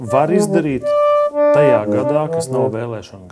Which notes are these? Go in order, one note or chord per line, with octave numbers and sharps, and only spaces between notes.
D5
G#3
G3
D2
D5
D4
G#2
D4
E3
C3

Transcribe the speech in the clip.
var izdarīt tajā gadā, kas nav vēlēšana